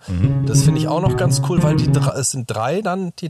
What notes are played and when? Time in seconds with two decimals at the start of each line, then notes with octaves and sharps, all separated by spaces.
0.24 C#3
0.44 C#3
0.55 C#3
0.65 D#3
1.06 B2
1.25 C#3
1.57 F3
1.66 D#3
1.78 B2
1.88 C#3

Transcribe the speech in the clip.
Mhm. Das finde ich auch noch ganz cool, weil die dr- es sind drei dann, die